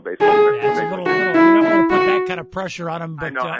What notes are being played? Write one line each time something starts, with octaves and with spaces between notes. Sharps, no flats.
G#4
G#4
F#4
E4
E4
F#4